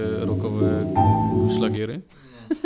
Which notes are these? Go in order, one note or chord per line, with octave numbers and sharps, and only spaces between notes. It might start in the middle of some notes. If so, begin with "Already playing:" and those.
Already playing: F#2
G#1
F#2 D#3
A1 G5 A5
A2 F#3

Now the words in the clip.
rockowe szlagiery.